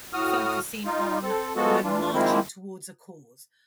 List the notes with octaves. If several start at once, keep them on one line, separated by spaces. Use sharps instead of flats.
A2 F#4 D#6 F6
D#4 F4
C4 A4
F3 G#3 B3 F#4 A4
E3 D4 F4
D#3 F3 G#3 A#3 C4 E4